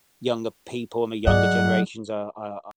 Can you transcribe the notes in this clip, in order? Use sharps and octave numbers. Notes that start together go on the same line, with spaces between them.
G2 F#3 G#4 D5 D#5 F#5